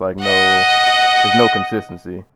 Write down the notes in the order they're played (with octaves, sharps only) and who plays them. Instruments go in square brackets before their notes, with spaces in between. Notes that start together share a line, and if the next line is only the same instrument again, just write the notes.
[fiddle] D#5 F#5